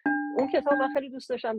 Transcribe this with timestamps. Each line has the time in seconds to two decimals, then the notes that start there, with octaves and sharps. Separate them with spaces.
0.06 D4
0.39 G5
0.71 D4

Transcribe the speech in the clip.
اون کتاب من خیلی دوست داشتم.